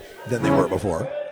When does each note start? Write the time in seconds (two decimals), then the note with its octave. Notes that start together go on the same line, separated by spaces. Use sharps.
0.39 E2 C#3 F#3 C#4 E4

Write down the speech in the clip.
than they were before.